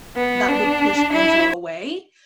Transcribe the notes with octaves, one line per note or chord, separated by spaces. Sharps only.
B3
D4
E4